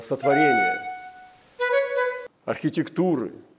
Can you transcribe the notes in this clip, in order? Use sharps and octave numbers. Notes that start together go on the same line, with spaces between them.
F5
F#5
B4
C#5
B4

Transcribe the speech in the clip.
сотворения, архитектуры,